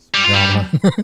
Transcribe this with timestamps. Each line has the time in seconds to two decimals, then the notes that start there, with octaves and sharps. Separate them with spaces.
0.14 G3
0.24 F4
0.34 G3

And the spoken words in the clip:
你知道吗？